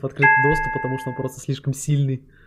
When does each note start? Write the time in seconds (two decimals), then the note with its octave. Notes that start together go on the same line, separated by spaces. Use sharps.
0.22 A5 G#6 C7 E7